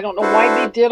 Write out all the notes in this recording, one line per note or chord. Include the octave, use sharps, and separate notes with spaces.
D4 E4 F#4 A4 B4 C5